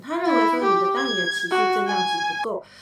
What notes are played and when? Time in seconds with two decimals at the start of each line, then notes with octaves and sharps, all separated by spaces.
0.27 E4
0.62 G4
0.98 G#6
1.51 F#4
1.87 G#5